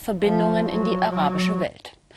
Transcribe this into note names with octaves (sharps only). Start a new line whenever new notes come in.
F3
F#3
F#3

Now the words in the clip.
Verbindungen in die arabische Welt.